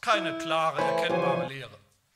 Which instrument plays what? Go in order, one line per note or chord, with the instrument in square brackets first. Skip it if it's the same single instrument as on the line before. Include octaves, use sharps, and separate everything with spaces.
[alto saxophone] E4
[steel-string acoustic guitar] E3 A3 E4 [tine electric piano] C5 G#5 B5 [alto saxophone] C#5
[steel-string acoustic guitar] E2 G2 [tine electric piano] E3 F3 [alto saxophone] G4 [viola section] C5 C#5 G#5